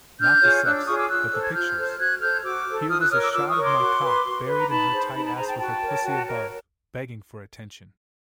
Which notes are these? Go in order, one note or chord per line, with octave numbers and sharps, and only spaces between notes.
D4 F6 G6
F4 G#4 C#5
D4 E6 F#6
D6 E6
F4 G#4 C#5 C#6 D#6
D6 E6
F4 E6 F#6
A4 C5
G#6
F4 F6 G6
A4 C5
F#4 F#6 G#6
A4 C5 F6 G6
F#4 D6 E6
A4 C5
E6
F4 D#6 F6
E6 F#6
A#4 C#5 D#6 F6
D6 E6
F4 D6 E6
C#6 D#6
A#4 C#5
C6 D6
F#4
B4
F#4
B4
A#5
D#4 A5 B5
G#4 C5
D#4 A5 B5
A5 B5
G#4 C5 G#5 A#5
G5 A5
F#4 G5 A5
A#4 C#5
F#4
A#4 C#5